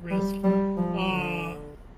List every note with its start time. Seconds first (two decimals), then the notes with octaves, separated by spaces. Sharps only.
0.11 G3
0.44 G3
0.77 F3
1.09 D3